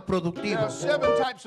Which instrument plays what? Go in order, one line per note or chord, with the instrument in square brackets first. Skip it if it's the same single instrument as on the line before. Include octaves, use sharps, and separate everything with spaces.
[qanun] C#4 E4 G4
D#3 F3 D#4
[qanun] D#4 [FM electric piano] A#4 D6 [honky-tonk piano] D5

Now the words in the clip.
There productivo. are seven types